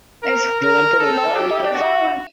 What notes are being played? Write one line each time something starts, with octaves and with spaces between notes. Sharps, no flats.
A#4
A#4
A4
G4
F#4